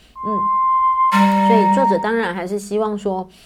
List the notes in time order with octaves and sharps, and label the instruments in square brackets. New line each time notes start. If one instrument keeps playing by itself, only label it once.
[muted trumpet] C6
[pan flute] G3 [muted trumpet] A#5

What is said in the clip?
嗯，所以作者当然还是希望说，